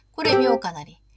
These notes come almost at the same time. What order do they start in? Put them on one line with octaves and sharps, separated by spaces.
A4 C4 G4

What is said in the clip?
これ妙かなり。